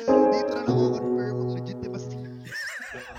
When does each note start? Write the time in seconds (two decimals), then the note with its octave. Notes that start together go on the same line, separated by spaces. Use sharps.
0.08 C4 C#4 D#4 G#4 C#5
0.68 B2 F#4 G#4